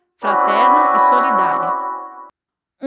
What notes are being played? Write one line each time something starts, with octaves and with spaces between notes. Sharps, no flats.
C4 C#4 E4 F#4 B4 D5